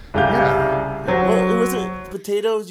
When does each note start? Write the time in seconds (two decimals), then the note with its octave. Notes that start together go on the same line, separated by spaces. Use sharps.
0.14 C2 C#3 G4 F5 G6
1.07 F#3 C5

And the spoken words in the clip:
Yeah, it, Well, it was it potatoes.